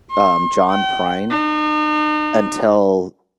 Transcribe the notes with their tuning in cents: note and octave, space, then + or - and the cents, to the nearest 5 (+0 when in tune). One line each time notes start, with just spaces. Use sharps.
C6 +40
G5 -40
D#4 -40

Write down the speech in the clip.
um, John Prine until